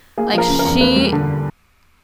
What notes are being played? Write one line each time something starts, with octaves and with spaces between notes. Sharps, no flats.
A#3 G#4
F3 A#4
C#3
A#4
E2
A#3 B4
G3
D3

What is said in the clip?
like, she